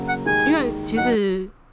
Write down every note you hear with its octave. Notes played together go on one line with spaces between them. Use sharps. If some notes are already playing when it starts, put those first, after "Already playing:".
Already playing: C#3 F#3 A#3 F#4 A#4
F#5
D#2 D#3 G#3 G#5
F#3 D#4 F#5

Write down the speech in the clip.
因为其实